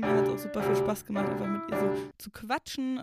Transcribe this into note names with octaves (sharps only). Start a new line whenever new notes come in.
D2 C3 G3 D4
D2 C3 G3
D2 C3 G3 D4
E4
D2 C3 G3 D4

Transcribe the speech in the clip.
Mir hat es auch super viel Spaß gemacht, einfach mit ihr so zu quatschen.